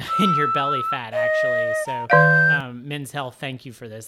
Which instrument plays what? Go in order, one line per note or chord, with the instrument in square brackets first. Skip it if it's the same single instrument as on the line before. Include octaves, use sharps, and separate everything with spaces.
[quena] E6
D#5
A#5
[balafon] D#3 D5 F5 [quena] G6